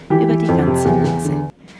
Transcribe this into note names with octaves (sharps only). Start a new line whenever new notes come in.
E3 G4
E3
F2
C3
E2
E2
D3